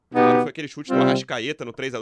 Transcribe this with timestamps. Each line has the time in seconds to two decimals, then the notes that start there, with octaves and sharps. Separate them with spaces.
0.13 B2 B3 D#4 G4
0.89 C3 G3 C4 F4